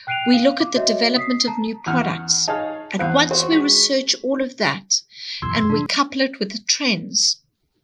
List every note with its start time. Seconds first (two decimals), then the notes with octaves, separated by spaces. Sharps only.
0.07 G5 F#6 C7 D7 D#7 F7
0.34 F5
0.60 D6
0.76 F#4 C#5 D#5 E5
1.16 D#6 B6 C7
1.48 A5 A#5
1.86 E2 C#4 F#5 F6
2.48 D#4 G#4 C#5 F5 A5
2.99 E2 C4 F5 F#6
3.31 F#4 C5
3.52 G#3 B6
5.42 F#2 B2 E3 C6 E6 G#6
5.70 C3 E3 D4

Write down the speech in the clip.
We look at the development of new products. And once we research all of that and we couple it with the trends,